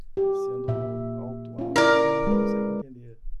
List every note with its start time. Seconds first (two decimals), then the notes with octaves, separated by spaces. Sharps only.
0.17 G4
0.68 A#2 E5
1.59 C#4 F4
1.76 E4 A#4 D5
2.27 G#3 B4